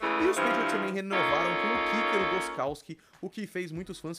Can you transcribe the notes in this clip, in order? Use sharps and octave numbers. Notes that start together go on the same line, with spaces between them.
C#3 E3 G#3 A3
G2 E3 F3
A#3 C#4 D#4 F4 A4 C#5